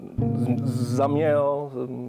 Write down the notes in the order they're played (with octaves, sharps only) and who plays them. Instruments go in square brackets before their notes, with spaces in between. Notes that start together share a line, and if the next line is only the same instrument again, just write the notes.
[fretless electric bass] A2 C#3 A#3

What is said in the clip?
z- za mě, jo,